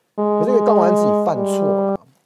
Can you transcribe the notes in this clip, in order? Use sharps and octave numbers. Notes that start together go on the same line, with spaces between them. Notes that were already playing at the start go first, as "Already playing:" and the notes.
G#3
G#3
G3